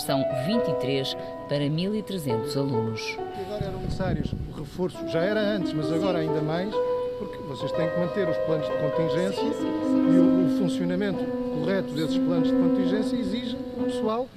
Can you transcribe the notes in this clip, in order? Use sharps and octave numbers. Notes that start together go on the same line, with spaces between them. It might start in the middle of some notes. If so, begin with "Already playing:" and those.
Already playing: F#5
E5
D#5
B4
A4
A4
F#4
E4
D#4
D#4
D#4
G4
A4
B4
C5
D#5
C5
D#5
C5
C5
D#5
C5
B4
A4
D#4
C4
D#4
C4
B3
C4
B3
C4
B3